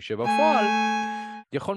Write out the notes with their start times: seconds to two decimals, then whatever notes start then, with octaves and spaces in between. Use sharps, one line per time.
0.22 A3 G#5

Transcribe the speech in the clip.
שבפועל יכול